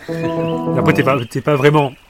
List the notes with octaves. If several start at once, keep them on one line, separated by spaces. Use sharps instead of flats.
E3
E4
E3
B3
E3
G2